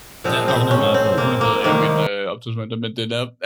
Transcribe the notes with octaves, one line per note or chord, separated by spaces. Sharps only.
A#2 F3 G#3 C4
C4
C#4
C4
A#3
A#3
C3 D#3 G3 A#3